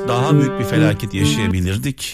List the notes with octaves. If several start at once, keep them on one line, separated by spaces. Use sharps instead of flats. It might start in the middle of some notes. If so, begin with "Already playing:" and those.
Already playing: G3
D3
D#3
D3 A3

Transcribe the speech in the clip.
Daha büyük bir felaket yaşayabilirdik.